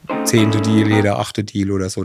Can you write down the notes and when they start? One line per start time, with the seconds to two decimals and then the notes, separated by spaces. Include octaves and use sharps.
0.10 C#3 A3 C4 D#4 C5
0.37 D#3 A3 C#4 D4 E4
0.91 B3 C4 G4 A#4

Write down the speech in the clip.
zehnte Deal, jeder achte Deal oder so.